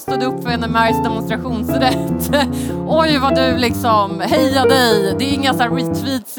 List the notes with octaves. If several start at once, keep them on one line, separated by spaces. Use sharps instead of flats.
C#3 G4 G5
F3
E2
E2
C#3 A4 A5
F3
E2
E2
C#3 E4 E5
F3
E2
E2
C#3
F3
E2
E2
E3 E4 E5
G2
G2
E3
E3
G2
C4 C5
G2
A#4
E3
E3 A#4
G2
G2
E3
E3
G2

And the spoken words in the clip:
stod upp för NMRs demonstrationsrätt. Oj vad du liksom, heja dig. Det är inga så retweets